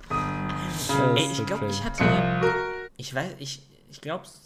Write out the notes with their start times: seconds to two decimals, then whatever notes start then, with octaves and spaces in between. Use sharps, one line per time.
0.10 G1 D#6
0.89 C#3
1.98 C2 F3 C#7
2.41 F#4 A#4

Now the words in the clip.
Ey, ich so glaube, ich hatte. Ich weiß, ich, ich glaube,